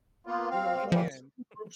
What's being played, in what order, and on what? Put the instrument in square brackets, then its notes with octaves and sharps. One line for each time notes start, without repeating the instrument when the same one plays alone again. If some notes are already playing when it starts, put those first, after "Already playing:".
[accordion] A#3 B3 F4
C4 F5
[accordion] C#3 E3 G3 [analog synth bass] F3